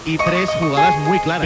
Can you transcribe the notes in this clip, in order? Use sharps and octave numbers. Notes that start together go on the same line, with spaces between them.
D#5 C#6
D#6
C#6
D#5
C#6
G#4
G#4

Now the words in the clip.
y tres jugadas muy claras.